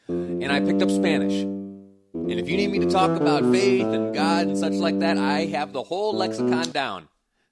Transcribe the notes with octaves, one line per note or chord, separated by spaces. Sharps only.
F2
F2
G2
E2
F2
E2
F2
E3
D3
B2
B2
A2
G2
A2
B2